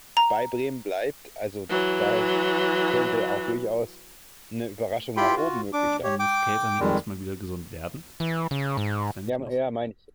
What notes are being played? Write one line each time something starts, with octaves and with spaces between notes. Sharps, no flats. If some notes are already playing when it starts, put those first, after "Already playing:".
A#5
E3 F#3
E4 F4 G4 G5 B5 C6
F4 F#4
D4 D6
G4 C#5
G5 D6
F2 D#3 G3 G#3
E3
C#3
G#2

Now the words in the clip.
bei Bremen bleibt, also da könnte auch durchaus eine Überraschung nach oben möglich sein. Muss Cater nicht erstmal wieder gesund werden? Ist ja, ja meine ich.